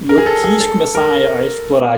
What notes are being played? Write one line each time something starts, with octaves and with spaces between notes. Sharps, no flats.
A#4
G#4
A4
G#4
A4
A#4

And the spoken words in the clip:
e, eu quis começar a, a, explorar